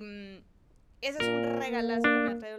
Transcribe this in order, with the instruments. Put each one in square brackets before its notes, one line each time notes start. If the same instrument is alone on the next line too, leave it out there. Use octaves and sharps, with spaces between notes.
[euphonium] A#2 [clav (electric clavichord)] A#4
[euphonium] A#3
[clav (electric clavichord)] D4